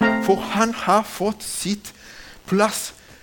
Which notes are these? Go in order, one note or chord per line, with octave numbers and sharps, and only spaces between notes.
A3 C4 F5 A#5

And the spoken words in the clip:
for han har fått sitt plass